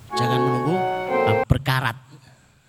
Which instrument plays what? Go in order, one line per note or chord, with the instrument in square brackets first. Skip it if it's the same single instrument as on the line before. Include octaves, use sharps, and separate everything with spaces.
[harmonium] D2 A3 G#5 [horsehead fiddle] F#4 [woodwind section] C#6
[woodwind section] B2 [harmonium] F#3 [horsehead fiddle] F#5
[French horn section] A#3 C4 A4 [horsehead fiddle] C5 G5